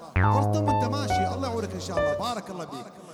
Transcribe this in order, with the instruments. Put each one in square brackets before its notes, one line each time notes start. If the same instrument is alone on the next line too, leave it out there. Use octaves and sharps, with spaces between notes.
[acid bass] F#2
[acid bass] G#2 [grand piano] A5
[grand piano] A5
[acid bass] F#2 [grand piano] F#5
[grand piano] D5